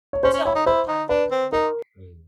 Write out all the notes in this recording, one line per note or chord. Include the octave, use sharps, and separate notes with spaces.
C#5
C#4 C5
C#4
E4 C#5
D#4
E4 C5
D#4
D4 B4
C4
D#4 A#4